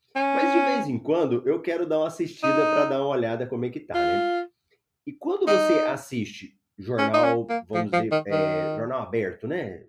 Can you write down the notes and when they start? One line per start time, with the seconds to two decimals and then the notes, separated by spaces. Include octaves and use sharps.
0.16 C#4
2.43 D#4
3.95 F4
5.47 D#4
6.98 C#4
7.14 D#4
7.24 C#4
7.49 A#3
7.74 F3
7.93 F3
8.12 D#3
8.31 D#3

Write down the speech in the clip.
Mas de vez em quando eu quero dar uma assistida para dar uma olhada como é que tá, né? E quando você assiste jornal, vamos dizer, é, jornal aberto, né?